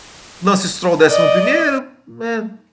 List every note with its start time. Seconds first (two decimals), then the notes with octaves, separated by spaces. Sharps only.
1.06 D5 D#5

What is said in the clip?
Lance Stroll 11 primeiro, né,